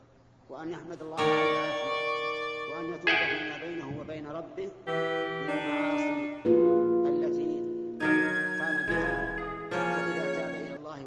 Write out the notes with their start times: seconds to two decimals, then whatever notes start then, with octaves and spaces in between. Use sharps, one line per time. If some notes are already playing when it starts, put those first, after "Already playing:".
1.17 D#3 A#4 C#5 D5 C#6
3.07 G#4 E5 F#5 G5
4.87 E3 G4
5.48 D4 D#4
6.45 A#3 F4 F#4 G#4 B4
8.00 D#3 F#3 D#4 G#6
8.88 D#1 E3 G#3
9.38 G#4
9.71 F3 A#3 C#4 C#5